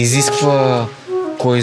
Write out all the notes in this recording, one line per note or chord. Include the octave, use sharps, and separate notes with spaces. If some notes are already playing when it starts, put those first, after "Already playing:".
G#4
F#4
D#4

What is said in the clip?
изисква кой